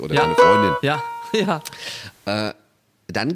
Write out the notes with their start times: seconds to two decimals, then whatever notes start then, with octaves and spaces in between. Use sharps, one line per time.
0.17 A#4 E5
0.38 B4 C#5 E5
0.94 A#4